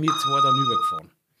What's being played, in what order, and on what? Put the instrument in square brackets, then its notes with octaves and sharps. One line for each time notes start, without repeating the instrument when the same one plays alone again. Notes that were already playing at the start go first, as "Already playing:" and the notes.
[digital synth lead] D#6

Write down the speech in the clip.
wir zwei dann rübergefahren.